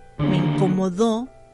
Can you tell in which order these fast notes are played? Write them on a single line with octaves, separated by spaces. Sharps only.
D3 C#4 A#3 D#3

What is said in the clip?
me incomodó,